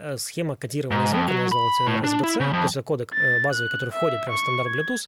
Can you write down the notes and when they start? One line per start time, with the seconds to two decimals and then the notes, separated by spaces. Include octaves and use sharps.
0.91 G#2
1.14 F2
1.28 F#3
1.52 B5
1.87 A2
2.04 D4
2.23 E4
2.40 C#3
2.53 F2
3.13 A6
3.52 F#6
3.93 E5
4.30 C#6
4.66 G#6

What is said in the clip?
э, схема кодирования звука, она называлась SBC, то есть это кодек э, базовый, который входит прямо в стандарт Bluetooth.